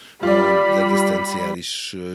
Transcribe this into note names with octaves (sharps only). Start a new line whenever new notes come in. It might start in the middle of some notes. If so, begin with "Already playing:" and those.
G3 F4 D5 B5